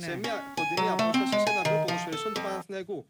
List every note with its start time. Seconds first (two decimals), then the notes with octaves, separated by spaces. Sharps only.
0.24 C#4
0.57 G#5
0.77 F#3
0.99 A3
1.14 C4
1.32 G#3
1.47 G#5
1.65 D#3
1.88 F3
2.12 A4
2.36 F2